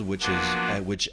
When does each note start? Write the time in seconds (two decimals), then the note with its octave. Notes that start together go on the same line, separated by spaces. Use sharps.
0.21 F3 F#3 A#3 B3 D4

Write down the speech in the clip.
which is uh, which